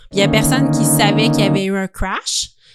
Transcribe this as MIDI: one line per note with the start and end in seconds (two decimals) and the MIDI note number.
0.14 1.56 50
0.14 1.56 51
0.14 1.56 58
0.14 1.56 61
0.14 1.56 63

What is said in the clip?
Puis il y a personne qui savait qu'il y avait eu un crash.